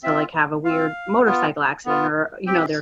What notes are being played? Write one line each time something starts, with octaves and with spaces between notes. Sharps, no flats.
C4 F4 E5
C4 F4 F5
B3 F4
B3 F4
C4 G4 G5